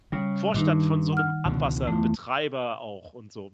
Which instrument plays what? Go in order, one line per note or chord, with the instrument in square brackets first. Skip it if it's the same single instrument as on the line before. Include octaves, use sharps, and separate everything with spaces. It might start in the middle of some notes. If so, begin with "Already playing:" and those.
[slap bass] C#3 [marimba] G3
[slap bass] G2 [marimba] D#3 D#4
[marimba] F#5 F6
[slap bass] C#2 B2 D3
[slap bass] E2 F3 [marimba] A3